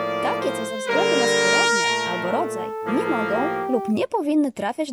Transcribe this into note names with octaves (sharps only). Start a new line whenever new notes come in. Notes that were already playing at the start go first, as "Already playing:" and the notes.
Already playing: A2 F3 A#3 D5
C5
D3 G3 A#3 A#4
A#2 A3
A4
A2 F3 A#3
G4